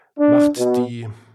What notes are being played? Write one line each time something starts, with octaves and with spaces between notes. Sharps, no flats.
D4
B2